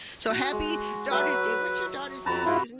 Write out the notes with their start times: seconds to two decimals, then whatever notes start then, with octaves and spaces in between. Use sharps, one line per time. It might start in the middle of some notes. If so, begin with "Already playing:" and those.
0.30 F#4
0.52 G#3
1.11 F#3 B4 E5 F#5
2.26 F2 F#4 B4 A5 A#5
2.45 G#2 E4 F4